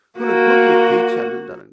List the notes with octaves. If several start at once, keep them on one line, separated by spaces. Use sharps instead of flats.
A#3 F#4